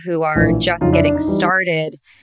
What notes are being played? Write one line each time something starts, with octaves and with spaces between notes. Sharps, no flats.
A#1 A2 E3
F2 C#3 F#3 D#4 F4
D4 E4
D4
D#4
E3 G3